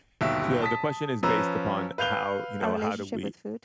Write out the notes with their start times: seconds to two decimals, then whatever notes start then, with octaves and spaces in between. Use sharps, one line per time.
0.21 G1 D#2 B2 E5
0.62 A5 D#6 B6
1.23 F3 C#4 B4 A#5 E6
1.98 B4 F5 G6 F7 G7